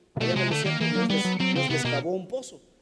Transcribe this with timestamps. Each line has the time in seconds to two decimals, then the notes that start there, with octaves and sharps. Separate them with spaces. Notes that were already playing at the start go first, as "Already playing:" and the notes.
0.17 C3
0.21 B2 A3
0.36 C3 G#3
0.51 D3 A3
0.65 D#3 A#3
0.80 E3 A#3
0.95 F#3
1.10 G3 B3
1.24 F#3
1.40 F#3 C4
1.55 C#3 C4
1.70 C3 B3
1.84 B2 A#3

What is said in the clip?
allá en el desierto, Dios les, Dios les cavó un pozo.